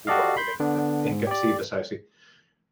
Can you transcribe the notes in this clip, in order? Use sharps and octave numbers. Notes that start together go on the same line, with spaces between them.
F#4 G4 A4 D5 D#5 F5
B5 C6 G6
D3 B3 D4
G#2
G4 D5